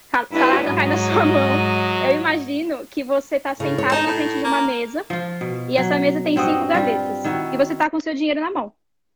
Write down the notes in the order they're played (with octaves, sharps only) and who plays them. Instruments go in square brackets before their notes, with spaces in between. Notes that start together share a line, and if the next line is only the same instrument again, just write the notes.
[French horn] G2 [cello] E4 B4
[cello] G#2 D#5 [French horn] F#3
[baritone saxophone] A2 [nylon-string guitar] C#3
[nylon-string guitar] C#5
[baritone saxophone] D#4 [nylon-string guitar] A5
[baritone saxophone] A2
A#3
[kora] F3 F4
B2
F#3
G2 C4 F#4 D#5
G3 F4
D#3 E4 F#4